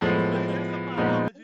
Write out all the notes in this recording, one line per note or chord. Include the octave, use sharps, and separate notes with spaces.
A2 F3 G#3 B3
A#2 F3 G#3 B3 D#4